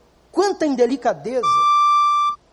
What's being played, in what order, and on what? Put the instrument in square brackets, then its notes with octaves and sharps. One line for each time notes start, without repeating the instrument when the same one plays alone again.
[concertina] D6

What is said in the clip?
Quanta indelicadeza.